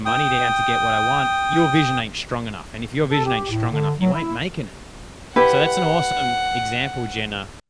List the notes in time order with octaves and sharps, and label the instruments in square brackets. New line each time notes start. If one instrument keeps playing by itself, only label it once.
[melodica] G5 D#6
[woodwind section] A4
G4
A2
D3
F#3
E4
[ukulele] E4 G4 B4 [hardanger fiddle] F#5